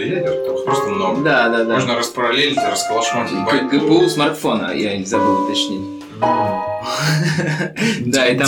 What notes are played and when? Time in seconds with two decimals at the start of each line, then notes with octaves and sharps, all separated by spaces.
0.14 G4 C5
0.67 G#4 C#5 C6
2.57 F5
3.04 A5 D6 D#6
3.77 D#3 G#3 A3
4.00 G#6
5.13 D4 B4 C#5
6.22 B4 D#5 G#5 A#5 B5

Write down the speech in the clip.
ядер, там просто много. Да, да, да. Можно распараллелить, расколошматить байт. ГПУ смартфона, я не забыл уточнить. Да, и там...